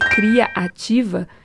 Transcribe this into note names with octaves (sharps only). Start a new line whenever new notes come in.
G6
A#6
D7